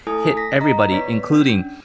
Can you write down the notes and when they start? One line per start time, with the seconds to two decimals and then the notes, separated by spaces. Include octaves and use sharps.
0.07 A3 E4 A4 G#5 D#6
0.37 A#6 B6
0.61 D#5 A#5
0.91 B3 B4 C#5 D5 B6
1.32 C#4 D4